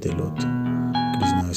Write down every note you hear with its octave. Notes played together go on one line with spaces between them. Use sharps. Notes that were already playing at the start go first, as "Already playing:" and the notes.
D#2
B2
E2
B2 G#5
C#4 G#5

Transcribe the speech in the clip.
de loto. Krishna